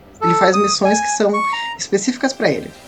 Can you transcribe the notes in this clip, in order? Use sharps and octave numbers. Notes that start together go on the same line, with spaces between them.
A4
D#6
G#5
C#6
A#5